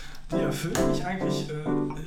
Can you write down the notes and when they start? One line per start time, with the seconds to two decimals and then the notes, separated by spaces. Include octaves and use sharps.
0.32 D3 G3 C4 E4
0.77 D3 G3 C4 E4
1.21 D3 G3 C4 E4
1.66 D3 G3 B3 D4 F#4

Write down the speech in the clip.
die erfüllt mich eigentlich äh,